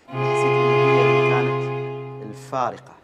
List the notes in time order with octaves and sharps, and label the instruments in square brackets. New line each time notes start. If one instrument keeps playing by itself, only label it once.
[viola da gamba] C3 F4 G#4